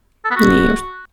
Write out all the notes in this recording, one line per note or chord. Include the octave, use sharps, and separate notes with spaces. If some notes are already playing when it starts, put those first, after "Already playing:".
A4
B3
F#4